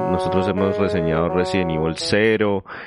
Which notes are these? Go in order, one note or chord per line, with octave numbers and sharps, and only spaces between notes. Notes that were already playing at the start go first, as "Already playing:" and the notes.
Already playing: F#3
G#3
F#3
E3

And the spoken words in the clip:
Nosotros hemos reseñado Resident Evil 0,